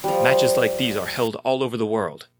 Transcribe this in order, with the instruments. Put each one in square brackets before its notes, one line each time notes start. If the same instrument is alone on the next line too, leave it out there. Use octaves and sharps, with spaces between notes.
[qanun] F3 G3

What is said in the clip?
Matches like these are held all over the world.